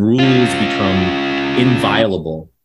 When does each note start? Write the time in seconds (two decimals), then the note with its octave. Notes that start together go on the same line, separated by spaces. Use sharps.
0.19 C#4 F4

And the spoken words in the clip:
rules become inviolable